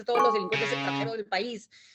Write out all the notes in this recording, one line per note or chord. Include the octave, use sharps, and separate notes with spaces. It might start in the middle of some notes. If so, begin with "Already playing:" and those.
A4 G#5 C#6
C#3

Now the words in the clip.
ir todos los delincuentes extranjeros del país.